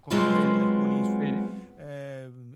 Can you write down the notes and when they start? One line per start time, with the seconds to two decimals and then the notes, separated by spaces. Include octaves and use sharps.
0.10 F#3 G#3 B3 C4 F4 F#4